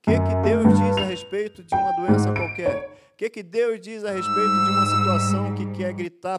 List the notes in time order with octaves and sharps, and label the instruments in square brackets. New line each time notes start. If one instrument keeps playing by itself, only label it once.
[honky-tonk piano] F#2
A3
G2
F7
G5
G#2
D7
C#5
[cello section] G#2 G3 [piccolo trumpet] E6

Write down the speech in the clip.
que, que Deus diz a respeito de uma doença qualquer? O que, que Deus diz a respeito de uma situação que quer gritar